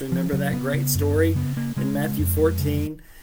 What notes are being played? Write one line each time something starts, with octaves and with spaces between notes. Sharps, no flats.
C#3 F3
C#3 F#3
C#3 B3
C#3
F#2
F#2
C#3 B3
C#3 A#3
C#3 G#3
C#3
F2
F2
C#3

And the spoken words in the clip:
Remember that great story in Matthew 14?